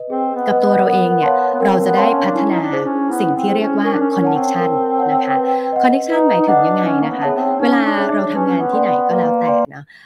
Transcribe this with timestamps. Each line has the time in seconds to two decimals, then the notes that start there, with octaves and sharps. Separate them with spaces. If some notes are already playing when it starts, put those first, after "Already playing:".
Already playing: B4 D#5
0.10 C4 G#4
0.35 B3
0.47 B4 D#5
0.60 B3
0.85 B3 A#4
1.22 C#5 F5 A5 C6
1.54 B3
1.60 C4 A#4
1.80 C4
1.85 B3
1.97 C4 C#5 F5 A5 C6
2.10 C#4
2.24 D4
2.35 C#4 E4
2.51 D#4
2.60 D4
2.72 G#4 C5
2.85 C#4
3.09 B3 E4
3.35 C4
3.48 G#4 C5
3.60 C#4
3.84 C#4 A#4
3.92 D4
4.00 C#4
4.10 C#4
4.23 C#5 F#5 A5
4.35 C4
4.60 A#4
4.98 C#5 F#5 A5
5.35 B4
5.72 D#5 F#5
6.10 D#4 B4
6.39 D#4
6.47 D4 D#5 F#5
6.84 C#4 D#4
7.02 A#3
7.10 B3
7.22 B3 G#4 C#5 E5 A5
7.35 C4
7.60 C#4 D#4
7.84 D4
7.98 G#4 C#5 E5 A5
8.10 D4
8.23 D4
8.35 C#4 B4
8.59 B3
8.73 D5 G5 C6
8.84 B3
9.10 A#3 B4
9.46 D5 G5 C6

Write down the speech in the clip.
กับตัวเราเองเนี่ยเราจะได้พัฒนา สิ่งที่เรียกว่า connection นะคะ connection หมายถึงยังไงนะคะ เวลาเราทำงานที่ไหนก็แล้วแต่เนาะ